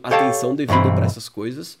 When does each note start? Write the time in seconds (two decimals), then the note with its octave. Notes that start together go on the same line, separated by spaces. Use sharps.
0.11 G4 A4 C#5 F5 G5 A5
0.68 B1 G2 E3 C4 B5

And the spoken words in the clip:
atenção devida para essas coisas.